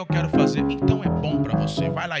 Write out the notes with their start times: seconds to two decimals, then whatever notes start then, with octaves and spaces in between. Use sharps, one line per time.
0.10 D#2
0.33 D#3 G#3 C4 F4
0.57 C#2
0.81 C#3 F#3
1.05 E1
1.29 D2 C#3
1.53 G#1
1.77 F#2 C#3 E3